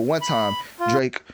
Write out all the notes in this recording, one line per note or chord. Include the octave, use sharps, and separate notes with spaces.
B5
F4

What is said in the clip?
one time drake